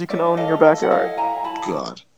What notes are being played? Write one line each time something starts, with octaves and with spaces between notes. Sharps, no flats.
D#4 D5 E5
A4 D#5 F5
A4
F#5
E4 D#5 F5
E4 G#5 A#5
E4 A5 B5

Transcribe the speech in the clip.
you can own in your backyard. God,